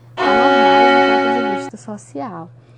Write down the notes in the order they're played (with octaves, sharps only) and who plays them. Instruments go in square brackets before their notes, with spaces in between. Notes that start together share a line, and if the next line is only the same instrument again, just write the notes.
[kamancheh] C#4 F#4